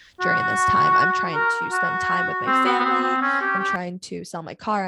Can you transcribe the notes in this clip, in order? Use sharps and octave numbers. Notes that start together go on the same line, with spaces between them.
F#4
A#4
F#4
C4
B3
B3
C4
C4
C#4
G4
G4